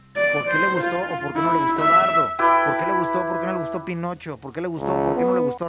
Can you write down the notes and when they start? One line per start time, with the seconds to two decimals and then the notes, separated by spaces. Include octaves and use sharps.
0.16 D5
0.50 C5
0.81 F4
1.36 E4
1.80 E5
2.39 E4 G4 A4 B4
4.78 C#2
5.15 B3